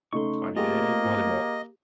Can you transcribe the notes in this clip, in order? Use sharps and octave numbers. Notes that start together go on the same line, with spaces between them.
C#3 A3 D#4 C6 C#6
A3 A#3 C4 F4 G4 G#4 D#5